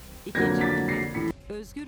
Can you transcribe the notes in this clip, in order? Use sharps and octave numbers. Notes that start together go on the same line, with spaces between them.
F2 D3 F#3 A#3 G#6 A#6
A6 B6
A#6 C7
A2 E3 B6 C#7